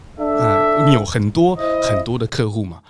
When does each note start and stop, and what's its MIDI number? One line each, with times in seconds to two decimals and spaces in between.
0.19 1.03 62
0.19 1.03 69
0.19 1.03 76
1.58 2.01 64
1.58 2.01 72
1.58 2.01 75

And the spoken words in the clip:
呃，你有很多很多的客户嘛？